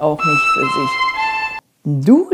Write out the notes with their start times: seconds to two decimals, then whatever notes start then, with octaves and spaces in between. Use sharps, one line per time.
0.20 E6
0.64 C6
1.16 A5